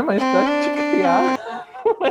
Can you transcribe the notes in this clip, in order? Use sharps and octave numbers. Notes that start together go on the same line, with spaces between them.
C4
D4
D4
C4